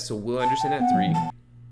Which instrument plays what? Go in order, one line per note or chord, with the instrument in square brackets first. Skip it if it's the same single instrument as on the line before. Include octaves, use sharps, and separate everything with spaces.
[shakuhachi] A5
G5
[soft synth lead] B3 [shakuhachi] F#5
[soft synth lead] F#3
E3
[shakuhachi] A5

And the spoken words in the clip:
So Will Anderson at three.